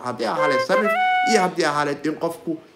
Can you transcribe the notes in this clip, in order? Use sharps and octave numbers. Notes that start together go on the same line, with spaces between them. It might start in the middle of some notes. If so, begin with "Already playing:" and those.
C5
C5
E5
F#5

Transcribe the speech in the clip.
Haddii ahaleed sarif iyo haddii ahaleed in qofku